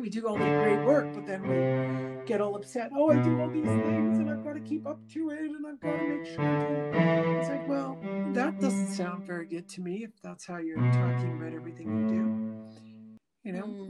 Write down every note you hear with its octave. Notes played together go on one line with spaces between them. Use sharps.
D3
C3
B2
A2
E3
D3
E3
G3
G3
B2
A2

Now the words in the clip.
We do all the great work, but then we get all upset. Oh, I do all these things and I've got to keep up to it and I've got to make sure I'm doing it. It's like, well, that doesn't sound very good to me if that's how you're talking about everything you do. You know, mm.